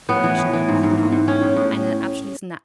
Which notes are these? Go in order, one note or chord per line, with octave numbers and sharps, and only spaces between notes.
A2 B3
E3
A2
E3
G#2
G#2
G#2
G#2
A2 C#4
A2
A2